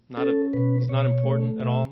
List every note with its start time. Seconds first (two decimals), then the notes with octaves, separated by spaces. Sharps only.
0.17 C#4 A4
0.53 B2 B4
0.88 B2 C#5
1.24 A3
1.60 B2 E5